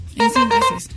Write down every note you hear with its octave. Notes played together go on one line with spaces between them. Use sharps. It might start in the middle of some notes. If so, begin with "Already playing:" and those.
A#4
C5
A#4
C5